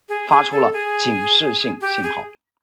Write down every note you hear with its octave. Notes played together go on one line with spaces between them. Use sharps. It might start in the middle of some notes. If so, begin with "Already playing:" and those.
G#4
G#4
A4
G#4
G4
G#4